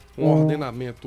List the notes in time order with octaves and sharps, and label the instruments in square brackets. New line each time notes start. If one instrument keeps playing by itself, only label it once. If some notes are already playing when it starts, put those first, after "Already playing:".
[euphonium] D#3